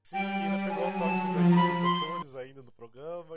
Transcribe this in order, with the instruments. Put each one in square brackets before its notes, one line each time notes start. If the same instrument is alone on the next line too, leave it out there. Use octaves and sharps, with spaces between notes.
[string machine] G3 [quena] G5
[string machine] G3
[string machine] F#3 [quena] G#5
[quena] G#5
[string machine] F#3 [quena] A5
[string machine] F3
[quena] A#5
B5
C6